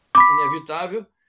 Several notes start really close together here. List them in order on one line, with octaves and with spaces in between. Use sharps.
D6 B5 B6